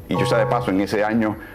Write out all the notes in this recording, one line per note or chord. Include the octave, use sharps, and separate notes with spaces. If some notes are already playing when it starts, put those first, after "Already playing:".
C3 B4 G#5 A#5 C#6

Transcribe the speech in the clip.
Y yo sé de paso, en ese año